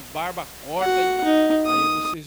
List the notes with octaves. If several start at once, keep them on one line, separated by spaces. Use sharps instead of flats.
F#4 F#5
D#4
D#6